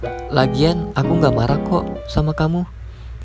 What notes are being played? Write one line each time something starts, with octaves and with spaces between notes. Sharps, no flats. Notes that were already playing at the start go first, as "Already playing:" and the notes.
F4 B4 C#5 D#5 F#5 G5
A#2 E3 G#3 G5
D#2 B2 G#3 C#4 D#4 A#5
F3 G#3 B3 C#4 F4 G4
D5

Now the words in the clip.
Lagian aku gak marah kok sama kamu.